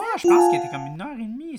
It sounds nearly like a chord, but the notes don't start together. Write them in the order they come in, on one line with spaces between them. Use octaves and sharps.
F4 F#5 A5 F5 G#5